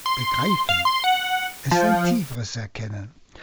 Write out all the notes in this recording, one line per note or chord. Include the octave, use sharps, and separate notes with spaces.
C6
F5
C6
F#5
F3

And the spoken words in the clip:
begreifen. Es ist ein tieferes Erkennen.